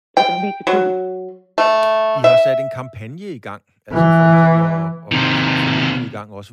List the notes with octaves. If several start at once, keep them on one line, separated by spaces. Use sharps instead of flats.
G5
F#3
A3
E5
E3
C3 D#3